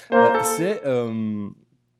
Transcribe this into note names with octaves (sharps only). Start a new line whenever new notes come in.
A#3 C5
A4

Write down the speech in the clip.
Euh, c'est euh,